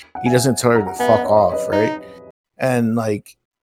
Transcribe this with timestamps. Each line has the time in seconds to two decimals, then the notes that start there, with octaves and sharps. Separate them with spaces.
0.15 F#5
0.26 E5 G#5
0.75 F#5 A#5
0.87 F#5 A#5
0.99 B3 E5 G#5
1.12 D#5 F#5
1.23 C#5 E5
1.36 D#5
1.45 C#5
1.53 B4 D#5
1.73 D#4